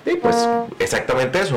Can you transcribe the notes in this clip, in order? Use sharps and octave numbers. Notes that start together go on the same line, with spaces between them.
A#3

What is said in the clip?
pues exactamente eso.